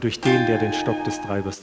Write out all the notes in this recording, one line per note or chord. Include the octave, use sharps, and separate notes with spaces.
D#4 F4 G5 G#5